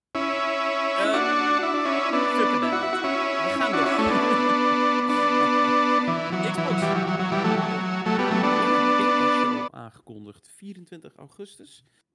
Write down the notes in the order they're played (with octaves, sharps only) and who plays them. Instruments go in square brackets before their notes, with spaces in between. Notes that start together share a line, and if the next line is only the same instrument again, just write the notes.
[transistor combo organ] C#4 E4
D4 F#4
E4
D4
C#4 E4
B3 D4
E4
F#4
E4
F#4
C#4 E4
C#4 E4
D4 F#4
C#4 E4
A3 C#4
B3 D4
B3 D4
E3
F#3
E3
F#3
E3 G3
F#3
F#3
F#3
E3 G3
F#3 A3
F#3
F#3 A3
G3 B3
F#3 A3
B3 D4